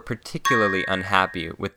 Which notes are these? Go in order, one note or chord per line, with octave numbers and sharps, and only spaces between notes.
C#6 G6 G#6 A#6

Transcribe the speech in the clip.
particularly unhappy with